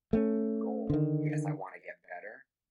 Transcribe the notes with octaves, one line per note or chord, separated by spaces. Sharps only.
A3 B3 C#4
D3 D#3